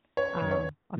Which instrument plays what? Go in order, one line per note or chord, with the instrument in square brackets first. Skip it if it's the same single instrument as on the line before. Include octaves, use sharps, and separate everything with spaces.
[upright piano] C#5
C#5